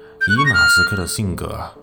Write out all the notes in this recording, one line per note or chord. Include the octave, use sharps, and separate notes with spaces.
G6
F#6
C#6
A#6
F6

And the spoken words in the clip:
以马斯克的性格，